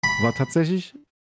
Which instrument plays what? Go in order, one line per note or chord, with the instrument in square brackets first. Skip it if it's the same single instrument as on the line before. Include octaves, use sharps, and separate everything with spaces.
[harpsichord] B5